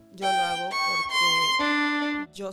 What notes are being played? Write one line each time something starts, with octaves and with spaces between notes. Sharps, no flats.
G5
C#6
C6
D4